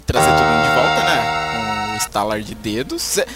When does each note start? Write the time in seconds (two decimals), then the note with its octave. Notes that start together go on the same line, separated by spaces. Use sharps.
0.16 D#2 F5 F#5 A#5 E6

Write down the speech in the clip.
trazer todo mundo de volta, né? Com o estalar de dedos.